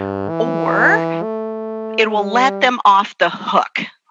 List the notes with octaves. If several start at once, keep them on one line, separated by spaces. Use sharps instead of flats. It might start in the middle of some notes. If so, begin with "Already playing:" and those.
Already playing: G2
E3
A3
G3